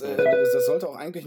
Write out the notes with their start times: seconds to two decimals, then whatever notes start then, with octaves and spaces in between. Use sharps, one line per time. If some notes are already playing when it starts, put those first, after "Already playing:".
0.19 B4
0.26 E5
0.33 B4